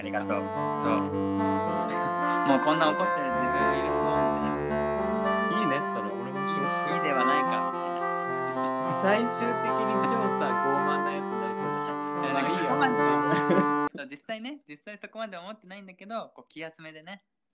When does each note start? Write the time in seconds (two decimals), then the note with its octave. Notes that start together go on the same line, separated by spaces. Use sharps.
0.01 G2
0.28 A3
0.55 D3
0.83 G2
1.11 G2
1.38 A3
1.66 F3
1.93 F4
2.21 D4
2.48 C5
2.76 F3
3.03 F4
3.31 D2
3.59 A3
3.86 D3
4.14 D2
4.41 D2
4.70 A3
4.97 G3
5.25 D5
5.52 F4
5.80 G3
6.08 G3
6.35 D5
6.62 F3
6.90 G4
7.18 C4
7.46 F3
7.72 F3
8.00 G4
8.28 C3
8.56 C4
8.84 F3
9.11 A4
9.39 C3
9.67 C4
9.94 G3
10.21 A4
10.49 F4
10.76 G3
11.04 G3
11.31 A4
11.59 D3
11.87 D4
12.15 F3
12.43 A4
12.70 D3
12.98 D4
13.25 D3
13.53 D4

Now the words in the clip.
りがとうそういいよ。もうこんな怒ってる自分を許そうみたいな。いいね、それ。俺もいそうしよ。いういではないかみたいな。い最終的に超さ傲慢なやつになりそうじゃない？やまあいいや実際ね、実際そこまで思ってないんだけど、こう気休めでね、